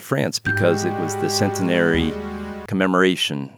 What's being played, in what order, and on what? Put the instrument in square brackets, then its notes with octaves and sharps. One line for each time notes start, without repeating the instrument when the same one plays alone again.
[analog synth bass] G#2 [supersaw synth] G3 G#3 F#4 [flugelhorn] G4 [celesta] G6
[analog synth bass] D#2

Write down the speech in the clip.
France because it was the centenary commemoration